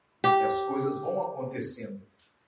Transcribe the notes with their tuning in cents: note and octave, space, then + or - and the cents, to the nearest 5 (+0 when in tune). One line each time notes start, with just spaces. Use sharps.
G4 -10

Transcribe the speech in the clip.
e as coisas vão acontecendo.